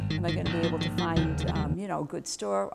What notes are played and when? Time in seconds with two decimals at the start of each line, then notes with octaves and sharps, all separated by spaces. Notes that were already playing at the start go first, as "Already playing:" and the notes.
Already playing: G#1 G2
0.10 D#3
0.28 D#3
0.45 A#1 G#2 D#3
0.63 F3
0.81 D#3
0.98 F3
1.16 F1 D#2 C#3 F3
1.40 D#3
1.47 F3
1.55 G3